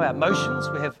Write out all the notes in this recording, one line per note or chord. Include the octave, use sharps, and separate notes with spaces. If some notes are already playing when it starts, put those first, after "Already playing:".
Already playing: G2 D3 F3 C4 F4
F6
G2 D3 F3 C4 F4 D6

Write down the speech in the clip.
our emotions, we have